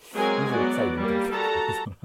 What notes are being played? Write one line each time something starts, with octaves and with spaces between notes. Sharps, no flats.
F#3 G#3 C4 G#4 A#4 G#5
F#3 B3 F#4 D5
G3 A#3
F#4 A4 A5 A#5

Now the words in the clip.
26歳でみたいな。そ